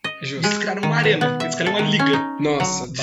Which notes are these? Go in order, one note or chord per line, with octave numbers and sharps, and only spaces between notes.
D#5
G#3
D#3
B2
B3
E5
A4
D#3
C#4
D#4
F#3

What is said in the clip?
E eles Justo. criaram uma arena, eles criaram uma liga Nossa, tá.